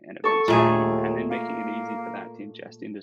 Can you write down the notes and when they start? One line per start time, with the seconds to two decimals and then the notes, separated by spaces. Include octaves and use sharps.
0.24 A4 C#6
0.48 D#2 A#2 A3 G#4
1.31 A#3